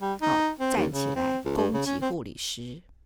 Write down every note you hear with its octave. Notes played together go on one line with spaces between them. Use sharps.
G3
D#4
C4
D#2
C#3
C4
C#2
G2
C#3
C#4
C4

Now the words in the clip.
好站起来攻击护理师，